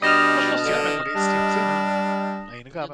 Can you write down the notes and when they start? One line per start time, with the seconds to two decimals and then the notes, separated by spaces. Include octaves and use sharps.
0.02 B2 G3 D4 D#5 D#6 F6 A#6 E7
0.64 D3
1.15 G3 D4